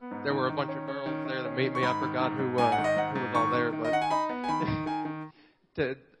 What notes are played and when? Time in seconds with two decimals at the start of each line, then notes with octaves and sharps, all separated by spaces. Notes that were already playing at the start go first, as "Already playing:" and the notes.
Already playing: B3
0.11 G#2
0.30 D#3
0.49 D#3
0.68 C#4
0.88 C#4
1.06 D#3
1.25 D#3
1.45 C#4
1.63 D#3
1.75 C#6
1.83 G#2 B5
2.02 D#3
2.21 G#2
2.39 G#2
2.58 G#2 G#5
2.72 F#5
2.78 D#3
2.84 D#5
2.96 G#2 F#5
3.15 G#2
3.35 D#3 C#6
3.54 D#3
3.73 D#3
3.85 D#5
3.92 D#3 F#5
4.02 G#5
4.10 D#4 B5
4.29 B3
4.44 G#5
4.48 D#3 B5
4.67 D#3
4.86 D#3 G#5
5.05 D#3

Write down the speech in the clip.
there were a bunch of girls there to meet me. I forgot who uh, who was all there, but to,